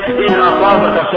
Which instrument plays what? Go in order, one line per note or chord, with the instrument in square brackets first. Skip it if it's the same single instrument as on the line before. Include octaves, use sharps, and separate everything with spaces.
[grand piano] B3
F#4
D#4
G#3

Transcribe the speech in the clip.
إن أصابك